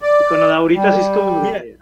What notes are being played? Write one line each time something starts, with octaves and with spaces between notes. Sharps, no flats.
D5
G3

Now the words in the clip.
Y con lo de ahorita sí es como Mira,